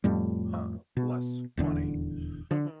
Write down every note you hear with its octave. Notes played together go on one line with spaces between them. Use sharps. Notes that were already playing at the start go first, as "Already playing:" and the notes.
F2 A2 G3
B2
D#1 E2 D3
D3